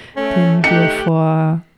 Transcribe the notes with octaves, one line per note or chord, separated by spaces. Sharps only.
A3 C#4
A3 D#4 G4 F#6 C#7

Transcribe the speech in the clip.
den wir vor